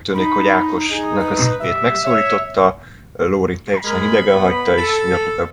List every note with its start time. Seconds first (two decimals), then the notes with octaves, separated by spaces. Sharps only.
0.15 D#4 B5
0.90 D#4 G#4
1.20 B4
1.60 G3 E5
2.05 C#5 E5
3.83 G#3 A#4 B5
4.31 B2 B3
4.77 A4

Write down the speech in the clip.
tűnik, hogy Ákosnak a szívét megszólította, Lóri teljesen hidegen hagyta, és gyakorlatilag